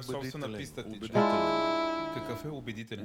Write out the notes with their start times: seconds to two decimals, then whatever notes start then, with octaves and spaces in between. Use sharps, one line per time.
1.15 G#3 D4 E4 F4